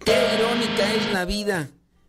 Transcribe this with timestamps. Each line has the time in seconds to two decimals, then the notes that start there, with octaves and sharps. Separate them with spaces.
0.08 G#3 A#3 C5 D#5 E5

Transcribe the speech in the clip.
Qué irónica es la vida.